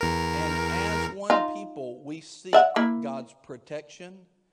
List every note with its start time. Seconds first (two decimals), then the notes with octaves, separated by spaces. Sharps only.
0.01 E2 A#4
1.30 D#4 F4
2.53 D5 E5 F#5
2.76 A#3 E4